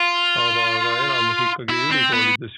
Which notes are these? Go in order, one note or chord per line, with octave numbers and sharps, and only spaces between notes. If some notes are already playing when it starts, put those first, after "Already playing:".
Already playing: F4
E4
C4
B3